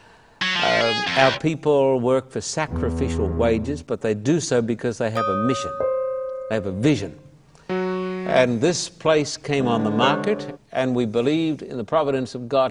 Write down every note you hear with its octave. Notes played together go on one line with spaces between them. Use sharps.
F#3
F3
G#4
F2
C#2
E2
C#5 D#6
C5
F#3 F#4
D3 E3 G#3
G4 C5 C#5